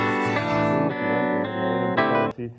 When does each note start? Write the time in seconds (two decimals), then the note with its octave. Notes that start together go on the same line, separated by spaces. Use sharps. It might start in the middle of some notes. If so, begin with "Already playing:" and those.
Already playing: G3 B3 D4 F#4 A4
0.36 E3 A3 D4
0.90 F#3 B3 D4
1.45 F#3 C4
1.97 D3 A3 C4 E4 G4
2.15 B4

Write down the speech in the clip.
Muy motivante el haber empezado así.